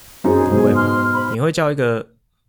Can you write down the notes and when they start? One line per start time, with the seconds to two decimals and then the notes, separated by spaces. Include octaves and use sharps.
0.24 F#2 D#4 G#4 C5
0.50 G#2 B2
0.74 C6 F6
1.15 C5 B5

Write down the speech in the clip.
不会吗？你会叫一个